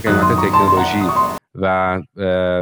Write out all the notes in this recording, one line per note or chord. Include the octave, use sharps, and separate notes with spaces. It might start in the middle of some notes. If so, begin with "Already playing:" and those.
F#2 D#3 F#3 D#6 F#6
C6 D#6
A#5 C#6
A5 C6
C6
F#5 A#5
D#6
C#6
C6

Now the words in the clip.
قیمت تکنولوژی و